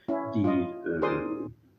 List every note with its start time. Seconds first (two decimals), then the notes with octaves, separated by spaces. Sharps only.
0.08 C#4 E4
0.44 F4 D#5
1.02 G#4 A#4 C5 D5 C6 D#6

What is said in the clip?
Die äh,